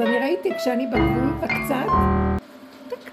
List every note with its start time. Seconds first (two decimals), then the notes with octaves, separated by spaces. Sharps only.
0.02 C#5 A#5
0.50 E5
0.94 C#2 A2 G#4 C7
1.50 D2 C7 D7
1.88 D#1 C6